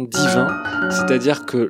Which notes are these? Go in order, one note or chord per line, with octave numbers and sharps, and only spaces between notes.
F#3 F6
F#6
F6
D#6
F#6
F6
F#3 F#6
F6
D#6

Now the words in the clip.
divin, c'est-à-dire que